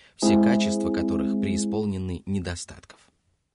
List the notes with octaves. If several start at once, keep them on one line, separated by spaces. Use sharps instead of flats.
G#3 C4 E4 G#4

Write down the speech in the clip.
все качества которых преисполнены недостатков.